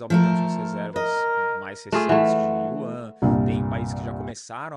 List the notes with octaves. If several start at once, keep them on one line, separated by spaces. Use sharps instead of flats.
F3 A3 A#4
A#4 D#5
A3 F4 G#4
E3 A3 E5 F#5
C2 G2 A#2